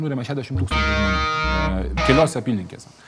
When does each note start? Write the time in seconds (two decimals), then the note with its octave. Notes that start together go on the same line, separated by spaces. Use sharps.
0.55 F#2
0.71 C#2 D#3
1.44 B1
1.98 E3 D#5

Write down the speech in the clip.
nurėmė 60 tūkstančių žmonių e, keliose apylinkėse.